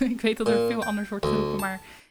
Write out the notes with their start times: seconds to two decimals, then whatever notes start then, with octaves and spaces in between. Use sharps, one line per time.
0.46 A#2
0.82 G5
1.23 D2
1.59 A5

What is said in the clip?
ik weet dat er veel anders wordt geroepen, maar